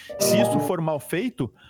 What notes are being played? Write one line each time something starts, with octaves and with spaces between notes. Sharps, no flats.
D5
A#2 G3 D#5
D#5
G#5
D3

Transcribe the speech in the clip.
Se isso for mal feito,